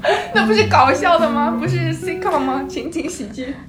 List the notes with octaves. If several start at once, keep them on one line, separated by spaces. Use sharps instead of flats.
F5
A3
G2
D4
A#3
C5
C3
F#4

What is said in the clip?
那不是搞笑的吗？不是 sitcom 吗？情景喜剧。